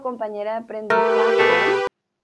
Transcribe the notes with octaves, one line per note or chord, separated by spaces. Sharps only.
A3 G4 A#4 B4
B2 A3 G#4